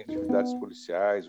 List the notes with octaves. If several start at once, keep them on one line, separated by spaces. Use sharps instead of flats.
D#4
B4
D#4
B3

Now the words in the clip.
atividades policiais,